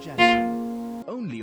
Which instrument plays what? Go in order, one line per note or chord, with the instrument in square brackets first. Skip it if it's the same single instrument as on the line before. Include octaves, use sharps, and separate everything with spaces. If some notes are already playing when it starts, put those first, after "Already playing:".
[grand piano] A#3 [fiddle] F4